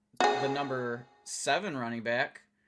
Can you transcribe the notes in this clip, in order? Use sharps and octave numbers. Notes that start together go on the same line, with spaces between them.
F#4 G#4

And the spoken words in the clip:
the number seven running back.